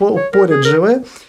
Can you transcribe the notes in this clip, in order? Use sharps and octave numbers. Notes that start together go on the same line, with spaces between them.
C#5
A#4
G#4
A#4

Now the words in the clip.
поряд живе.